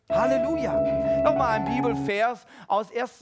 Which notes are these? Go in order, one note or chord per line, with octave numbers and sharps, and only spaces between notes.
D2 E5
E3
E5
D2
C#2 E5
F#3
E5
C#4
C#3 F#5
C#4 A5
G#5
C#3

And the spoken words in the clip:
Halleluja. Nochmal ein Bibelvers aus 1.